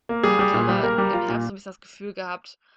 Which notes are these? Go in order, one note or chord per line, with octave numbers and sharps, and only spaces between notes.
A#3
G3 G#4
G3
A#2
G3
A#3 A#4
G3
F4
A#2